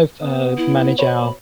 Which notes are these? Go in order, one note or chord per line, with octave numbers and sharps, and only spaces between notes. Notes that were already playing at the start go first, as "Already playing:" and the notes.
B3 D#6
E4
B2 C5 C#5 B5